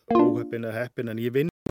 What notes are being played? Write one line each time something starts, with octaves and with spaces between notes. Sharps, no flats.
A#3 D4 F4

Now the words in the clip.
óheppin eða heppin en ég vinn